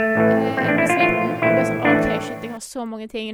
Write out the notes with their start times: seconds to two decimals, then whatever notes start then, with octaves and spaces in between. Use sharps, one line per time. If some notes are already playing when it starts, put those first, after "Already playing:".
Already playing: A3
0.15 A1 A2 E3
0.57 A#1 A2 E3 C4
0.68 D4
0.78 E4
0.89 F4
1.00 A#1 A2 E3 F4
1.42 A#1 A2 E3 E4
1.85 A2 E3 D4